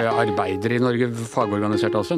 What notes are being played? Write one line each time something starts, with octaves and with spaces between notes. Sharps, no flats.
G#4
G#4
F4